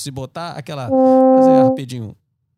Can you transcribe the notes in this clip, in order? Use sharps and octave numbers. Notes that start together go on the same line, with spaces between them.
C4